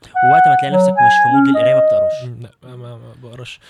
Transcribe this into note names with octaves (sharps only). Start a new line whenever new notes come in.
F#5
F#3
G#5
C#4
D#5